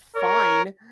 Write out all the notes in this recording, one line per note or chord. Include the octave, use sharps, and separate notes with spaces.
A#4 C#5